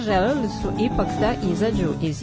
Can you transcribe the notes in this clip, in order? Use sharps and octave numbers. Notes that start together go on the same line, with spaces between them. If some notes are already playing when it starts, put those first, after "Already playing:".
A1 C#6
A5
A3 A5
G#5
G2 G5
G#5
E3 G5
F#5
C#2 F#5
G#3
C#3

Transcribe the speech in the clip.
želeli su ipak da izađu iz